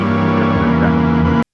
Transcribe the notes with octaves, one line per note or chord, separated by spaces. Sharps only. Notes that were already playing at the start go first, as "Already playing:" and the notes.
Already playing: G2 E3 G3 A#3 C#5
E2 C#3 E3 A#3
C#3 E3 A#3 B4